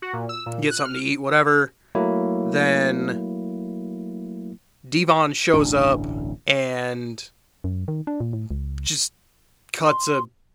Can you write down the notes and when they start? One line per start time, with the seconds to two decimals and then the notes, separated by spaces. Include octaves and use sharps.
0.02 F#4
0.13 A#2
0.29 E6
0.46 A#2
0.71 F#6
0.85 F6
1.95 F#3 A3 A#3 E4
5.54 D1 A1 G2 D4
7.64 F#2
7.88 D#3
8.07 D4
8.20 A#2
8.33 A2
8.51 C#2
9.85 C6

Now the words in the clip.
get something to eat, whatever. Then D-Von shows up and just cuts a